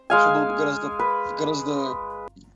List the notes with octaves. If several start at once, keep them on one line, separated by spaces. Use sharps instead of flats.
G#3 F5 G#5
B4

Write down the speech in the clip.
все было бы гораздо, гораздо